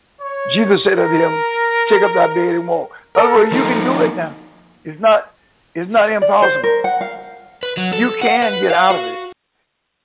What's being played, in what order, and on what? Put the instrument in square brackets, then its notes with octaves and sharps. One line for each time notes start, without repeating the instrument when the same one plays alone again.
[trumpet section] C#5
A#4
[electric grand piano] A4 A#4
[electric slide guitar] F3 A#3 D#4
[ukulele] D5
C5
A#4
F#5
F5
[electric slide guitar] B4
F#3
A4
F#5
B4
F5
F#4